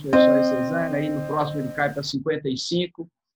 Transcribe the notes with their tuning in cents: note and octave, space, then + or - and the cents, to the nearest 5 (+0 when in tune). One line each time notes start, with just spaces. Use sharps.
C4 +0 D#5 -35